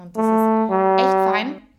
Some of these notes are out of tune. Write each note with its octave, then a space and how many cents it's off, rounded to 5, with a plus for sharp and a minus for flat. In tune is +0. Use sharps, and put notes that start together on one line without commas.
A3 +10
G3 -45